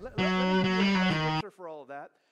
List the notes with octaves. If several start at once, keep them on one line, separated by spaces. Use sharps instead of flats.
F#3
F#3
G3
F#3
D#3